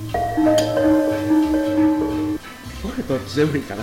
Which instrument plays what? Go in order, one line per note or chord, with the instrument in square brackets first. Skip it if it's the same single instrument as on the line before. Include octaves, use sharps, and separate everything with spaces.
[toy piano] G#4 F5
D#4
D#5
C#5
C#5
D#4
G#4
D#4
C#5
D#4
G#4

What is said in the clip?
俺どっちでもいいかな。